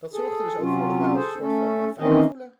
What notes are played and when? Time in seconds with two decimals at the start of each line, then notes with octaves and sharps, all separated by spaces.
0.13 G#4 A4
0.59 C3 F#3 C#4 F4
1.15 G#4 A4 C5
1.41 A3 C#4 A4
2.00 D#3 E3 A#3 C4 C#4 D#5